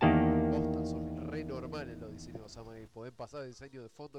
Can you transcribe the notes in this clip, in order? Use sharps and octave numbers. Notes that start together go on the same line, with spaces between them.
E2 D#3 A#3 G4 A5